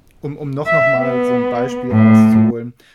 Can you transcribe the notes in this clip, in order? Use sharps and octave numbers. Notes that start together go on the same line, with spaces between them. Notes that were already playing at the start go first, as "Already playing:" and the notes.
E5
B3
A2